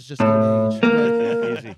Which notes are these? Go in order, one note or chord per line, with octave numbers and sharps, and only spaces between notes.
A2
A#3